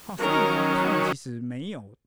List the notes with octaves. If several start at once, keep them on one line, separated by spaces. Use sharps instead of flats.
D#3 F#3 C#4 A#4